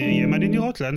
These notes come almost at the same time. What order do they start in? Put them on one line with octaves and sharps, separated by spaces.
D4 G#3 E3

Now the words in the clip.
יהיה מעניין לראות לאן